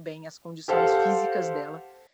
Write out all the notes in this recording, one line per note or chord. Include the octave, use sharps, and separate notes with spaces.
G4 A4 C5 F5 F#5